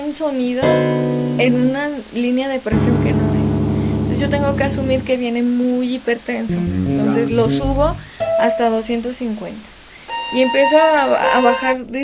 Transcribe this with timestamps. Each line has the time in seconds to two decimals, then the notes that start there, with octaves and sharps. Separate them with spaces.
0.62 D3 B3 D#4 F#4 B4 C5
2.72 D2 G#2
6.49 F3
6.67 F#2
6.86 C#3
7.32 A#2
7.45 C#3
7.62 G1
8.20 E5
10.10 A#5
11.22 C5 A#5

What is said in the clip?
un sonido en una línea de presión que no es. Entonces yo tengo que asumir que viene muy hipertenso. Entonces lo subo hasta 250. Y empiezo a, bajar